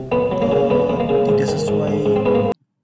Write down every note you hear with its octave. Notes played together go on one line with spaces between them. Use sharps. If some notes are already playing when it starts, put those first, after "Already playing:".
Already playing: C3
F2 B3
F#3
A#3
C#3
F2 B3
F2
A#3
C#3
G#2
D#3
G#2
G#2
G#2
C4
G#2 B3
A#3